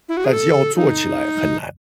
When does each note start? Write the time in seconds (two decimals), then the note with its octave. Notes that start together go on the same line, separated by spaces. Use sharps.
0.09 E4
0.17 F#4
0.25 G#4
0.33 A4
0.76 D#4